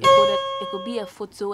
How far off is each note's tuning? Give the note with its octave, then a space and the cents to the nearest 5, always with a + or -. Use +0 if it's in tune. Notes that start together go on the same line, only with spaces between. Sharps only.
C#5 -35